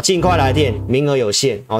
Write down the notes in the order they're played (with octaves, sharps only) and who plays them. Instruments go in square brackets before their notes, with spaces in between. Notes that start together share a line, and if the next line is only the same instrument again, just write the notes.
[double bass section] C2 G2